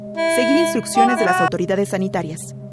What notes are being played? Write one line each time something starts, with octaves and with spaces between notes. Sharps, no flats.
E4
G4
F#4
E4
F#4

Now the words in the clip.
Seguir instrucciones de las autoridades sanitarias.